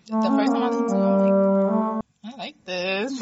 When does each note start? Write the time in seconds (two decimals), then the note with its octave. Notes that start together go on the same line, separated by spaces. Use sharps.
0.09 A3
0.29 C#4
0.49 A#3
0.89 G3
1.69 A3